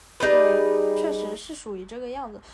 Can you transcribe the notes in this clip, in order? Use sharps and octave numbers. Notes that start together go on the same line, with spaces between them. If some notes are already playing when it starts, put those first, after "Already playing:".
G3 D#4 G#4 B4